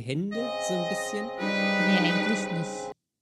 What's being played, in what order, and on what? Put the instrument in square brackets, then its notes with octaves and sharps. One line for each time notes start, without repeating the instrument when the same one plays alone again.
[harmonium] C#3 C4 [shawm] D#5
[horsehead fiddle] G3 D#4 [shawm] B4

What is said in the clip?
Hände, so ein bisschen? Nee, eigentlich nicht.